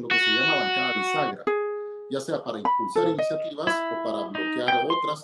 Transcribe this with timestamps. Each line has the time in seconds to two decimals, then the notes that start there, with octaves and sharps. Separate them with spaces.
0.11 F#4
1.47 G#4
2.65 B5
2.96 A4
3.18 D#5
3.67 E4
4.35 D#4
4.68 G5
4.90 C6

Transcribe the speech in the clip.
lo que se llama bancada bisagra, ya sea para impulsar iniciativas o para bloquear otras